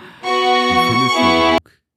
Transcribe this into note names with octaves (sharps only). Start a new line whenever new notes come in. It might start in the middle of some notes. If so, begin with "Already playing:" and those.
B3 F#4 C#6
B3 E4 G#4